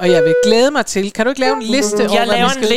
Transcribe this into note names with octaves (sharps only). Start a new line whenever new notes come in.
B4
A4
G#3
G#3
G#3
F#3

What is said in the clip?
Og jeg vil glæde mig til. Kan du ikke lave en liste over, hvad laver vi en skal?